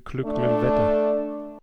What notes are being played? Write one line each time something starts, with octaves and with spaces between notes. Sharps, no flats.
A3 D4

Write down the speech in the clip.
Glück mit dem Wetter.